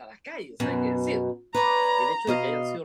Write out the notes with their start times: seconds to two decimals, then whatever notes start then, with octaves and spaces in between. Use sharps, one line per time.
0.60 F#2 B2
1.54 B4 C#5 D5 A#5
2.27 B2 D#5 F5